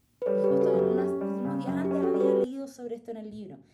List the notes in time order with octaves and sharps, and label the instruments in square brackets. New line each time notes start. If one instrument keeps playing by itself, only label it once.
[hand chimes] B4
[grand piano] G3 [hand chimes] A4 C#5
[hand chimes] G4 B4
[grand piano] C#3
[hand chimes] F#4 A4
[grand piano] F#2
[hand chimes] G4
[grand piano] C#4
G3
C#3
F#2
[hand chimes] G4
[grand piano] C#4
[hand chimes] F#4 A4
[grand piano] G3
[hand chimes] G4 B4